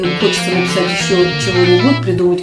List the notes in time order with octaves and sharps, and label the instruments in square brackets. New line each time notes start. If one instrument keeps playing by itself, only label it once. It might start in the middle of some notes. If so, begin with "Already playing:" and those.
[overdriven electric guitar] D3 [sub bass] F3
[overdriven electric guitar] E3 [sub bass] F3
[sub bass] F3 [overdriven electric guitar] A#3
[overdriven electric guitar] C3
D3
G3
[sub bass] E3 [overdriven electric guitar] A#3
[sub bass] F3
E3
D3
A#2
[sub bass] A#2 [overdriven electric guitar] C4
[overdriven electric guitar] D4
E4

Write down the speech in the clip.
хочется написать еще чего-нибудь, придумать